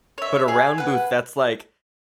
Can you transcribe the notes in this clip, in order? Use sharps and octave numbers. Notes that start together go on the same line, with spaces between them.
C#5 E5
G#4
B4 F#5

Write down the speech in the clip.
But a round booth, that's like